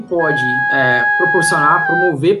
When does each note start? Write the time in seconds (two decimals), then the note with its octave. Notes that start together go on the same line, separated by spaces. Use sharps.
0.20 G#5
1.85 G5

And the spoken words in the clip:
pode é, proporcionar, promover